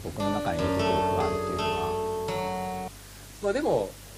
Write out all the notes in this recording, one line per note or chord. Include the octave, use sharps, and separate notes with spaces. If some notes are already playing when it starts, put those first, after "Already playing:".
D4
F#2
A3
G#4
A3
F#3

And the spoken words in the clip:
僕の中に出てくる不安っていうのは。まあでも